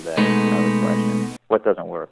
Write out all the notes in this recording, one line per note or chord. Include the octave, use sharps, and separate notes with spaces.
B2 G#3 A3 B3 D#4